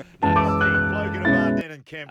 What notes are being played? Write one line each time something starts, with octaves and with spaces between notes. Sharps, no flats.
F#2 E3 G#3 A5
D6
E6
F#6
F#6
B2 G#3 C#4 E4 A6